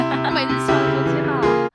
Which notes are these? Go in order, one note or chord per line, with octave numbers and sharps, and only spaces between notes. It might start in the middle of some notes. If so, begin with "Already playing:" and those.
Already playing: C3 E4
C3
C3
C3
C#3 E4 G4
C#3
E3
C#3
A#3 F4 G#4